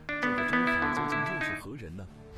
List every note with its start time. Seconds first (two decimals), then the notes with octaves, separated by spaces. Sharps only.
0.09 D4
0.23 B3
0.38 E4
0.53 B3
0.67 E4
0.82 D3
0.97 D3
1.12 E4
1.26 E4
1.41 D#4